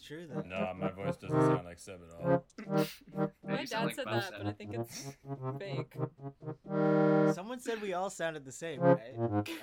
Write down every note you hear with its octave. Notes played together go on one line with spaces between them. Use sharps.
D#3 G3
F3 G#3
D#3 G3
C#3 F3
C3 D#3
C#3 F3
D#3 G3
D#3 G3
D#3 G3
D#3 G3
A#2
G#2
G#2
A#2
C#3
C#3
C3
C#3
C#3
C3 D#3
C3 D#3
C#3
C3 D#3
D#3 G3
C#3 F3
A#2
G#2